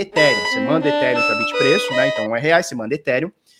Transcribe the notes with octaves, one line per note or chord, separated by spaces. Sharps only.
G#3 B5
C4
D4
E6
B4 D#6
D#5 B5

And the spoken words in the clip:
Ethereum. Você manda Ethereum para Bitpreço, né? Então não é reais, você manda Ethereum.